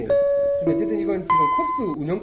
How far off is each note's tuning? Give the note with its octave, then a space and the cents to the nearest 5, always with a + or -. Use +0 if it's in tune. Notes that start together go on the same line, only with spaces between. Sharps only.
C#5 +30
E4 +10
C6 -40